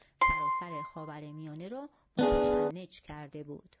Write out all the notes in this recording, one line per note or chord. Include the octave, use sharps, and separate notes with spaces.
C6
B3 D4 G#4